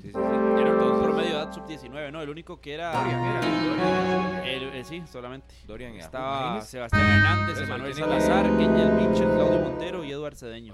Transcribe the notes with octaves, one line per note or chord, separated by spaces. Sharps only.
G3 A3 C4 G4
B2 F4 A#5
E3 C4 D#4
F#2 F#4 C#5 G#5
G2 G#3 D#4
D2 C3 F3 G#3 D#4 B4